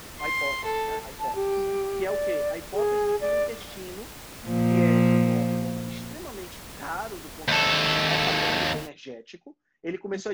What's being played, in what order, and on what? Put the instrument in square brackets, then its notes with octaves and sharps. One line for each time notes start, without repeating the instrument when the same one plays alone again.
[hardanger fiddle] C6
A4
[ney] A5
G4
D5
G#4
D5
[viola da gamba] A#2 F3
[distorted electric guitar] D#2 A4